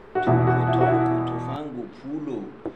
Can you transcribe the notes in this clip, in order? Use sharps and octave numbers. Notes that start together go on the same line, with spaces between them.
F#4
E2 B2 E4
F#4
E4
F#4
E4